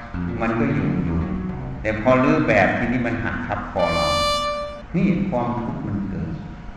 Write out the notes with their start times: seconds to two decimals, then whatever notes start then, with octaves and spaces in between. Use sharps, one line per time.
0.14 F2
0.28 A#2
0.70 D3
1.07 E2
1.21 F#3
1.49 C2
2.07 B3
3.78 D5